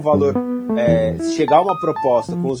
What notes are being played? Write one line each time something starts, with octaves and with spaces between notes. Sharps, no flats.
G2
B3
A3
E2
E4
A5
D#6
A5
F3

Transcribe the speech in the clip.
valor, é, se chegar uma proposta com os